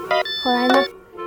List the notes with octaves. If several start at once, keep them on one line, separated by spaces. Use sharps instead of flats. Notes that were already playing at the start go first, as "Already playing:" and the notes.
D#5 F5 B5
A6
F#4 C#5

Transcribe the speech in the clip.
后来呢，